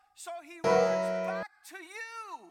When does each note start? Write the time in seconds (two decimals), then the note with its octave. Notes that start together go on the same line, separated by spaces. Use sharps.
0.64 F#3 E4 A#4 B4